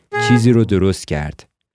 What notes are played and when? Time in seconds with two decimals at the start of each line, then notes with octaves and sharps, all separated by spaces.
0.13 A#2 G#4